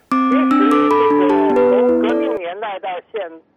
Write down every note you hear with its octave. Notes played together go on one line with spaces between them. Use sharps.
C4 D6
C4
D4 E6
A4 D6
A4 B5
D4
G4 A5
B3
B4
B3
E4
A4 D5